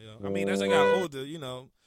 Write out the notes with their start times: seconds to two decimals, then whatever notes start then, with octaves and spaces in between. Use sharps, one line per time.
0.22 G2
0.69 B4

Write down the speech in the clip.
Yo, I mean, as I got older, you know,